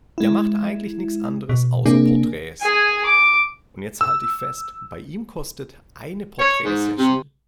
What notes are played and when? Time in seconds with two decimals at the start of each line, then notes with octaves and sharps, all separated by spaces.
0.18 G#3 E4
1.49 B2
1.86 C3 A#3 D4 G#4
2.61 G#4 G#5
3.06 D6
4.01 E6
6.39 C#5
6.63 G#2
6.98 C3